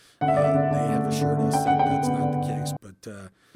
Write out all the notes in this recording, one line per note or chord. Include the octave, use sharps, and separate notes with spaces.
D3 F#5
E5
D3 D5
E5
D3
D3
A3
A3
D3
A3
D3 G5
D3 F#5
G5
D3
B3
D3